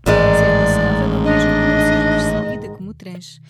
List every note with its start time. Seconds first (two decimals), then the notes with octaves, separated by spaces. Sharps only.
0.06 A1 G#2 D#3 G#3 D5
1.24 D4 D#5